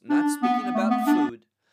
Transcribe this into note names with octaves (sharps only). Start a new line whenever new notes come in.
D4
B3
A3
B3
D4